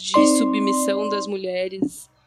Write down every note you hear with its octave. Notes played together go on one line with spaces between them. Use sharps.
C4 D#4 D5 C6